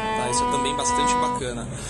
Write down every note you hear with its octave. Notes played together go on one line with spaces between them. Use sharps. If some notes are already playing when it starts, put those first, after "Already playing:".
Already playing: A3
B3
B3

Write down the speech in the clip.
tá? Isso é também bastante bacana.